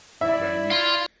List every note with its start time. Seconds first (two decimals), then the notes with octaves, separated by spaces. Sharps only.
0.21 E4 D5 E5
0.70 F5 C6